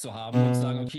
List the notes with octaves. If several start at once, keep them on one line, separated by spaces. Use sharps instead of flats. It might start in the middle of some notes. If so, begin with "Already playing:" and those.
B2